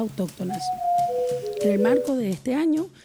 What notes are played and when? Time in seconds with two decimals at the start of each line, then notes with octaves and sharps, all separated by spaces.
0.50 F#5
0.78 F5
1.08 B4
1.42 G#4
1.59 D5
1.78 B4